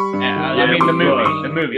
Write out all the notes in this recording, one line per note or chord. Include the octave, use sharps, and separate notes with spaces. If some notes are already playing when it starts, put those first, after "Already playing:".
Already playing: G3 B5 C#6
G2
D#3
C4
G3 C6 D6
G2
D#3 C#6 D#6